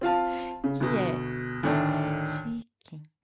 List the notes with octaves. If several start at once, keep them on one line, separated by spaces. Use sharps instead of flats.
C4 F4 F5 A5
C#3
D2 B2
D2 A2 D#3 D4